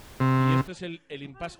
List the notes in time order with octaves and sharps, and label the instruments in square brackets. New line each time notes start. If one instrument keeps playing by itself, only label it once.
[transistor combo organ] C3